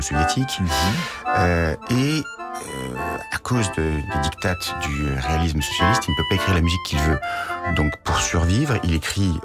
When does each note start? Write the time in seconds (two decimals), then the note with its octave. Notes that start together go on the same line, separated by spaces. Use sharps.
0.11 B3 D4 G4 A5
0.40 G5
0.69 C4 E4 G4 B5
0.97 C6
1.11 D6
1.25 B3 D4 F4 E6
1.82 A3 C4 F4 E6
2.11 F6
2.24 F6
2.38 B3 F4 E6
2.53 C6
2.67 B5
2.95 A3 C4 F4 A5
3.52 C4 E4 G4 A5
4.09 C4 E4 G4
4.38 E6
4.66 C4 F4
4.83 D6
4.94 E6
5.23 B3 E4 G4
5.60 A5
5.71 B5
5.79 A3 C4 E4 C6
5.93 D6
6.08 B5
6.36 A3 D4 F4
6.64 C6
6.93 C4 F4 B5
7.02 E5
7.11 D5
7.22 F5
7.49 C4 F4 F5
7.64 E5
8.06 A3 D4 G4 D5
8.63 B3 F4